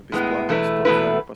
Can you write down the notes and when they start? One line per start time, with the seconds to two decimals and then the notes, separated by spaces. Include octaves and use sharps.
0.12 A2 G#3 B3 E4
0.49 E2 B2 A3 E4 B4
0.85 E2 B2 A3 E4 B4